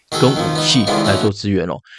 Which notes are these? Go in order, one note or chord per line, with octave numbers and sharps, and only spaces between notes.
D#3 F#4 G#4 A4
D#3 F3
B3 D#4
C#6
C2 D3 D#3 F3 G#3 B3
A3 C#4 F#4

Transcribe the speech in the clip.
跟武器来做支援哦。